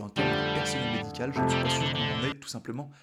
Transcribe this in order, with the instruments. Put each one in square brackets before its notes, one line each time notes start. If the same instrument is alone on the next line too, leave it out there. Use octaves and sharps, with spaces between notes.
[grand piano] F2 D3 A3 D4 G4 [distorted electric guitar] G3
[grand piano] F2 C3 A3
[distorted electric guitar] G3
F3
D3
D3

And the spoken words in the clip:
en termes de personnel médical, je ne suis pas sûr qu'on en ait tout simplement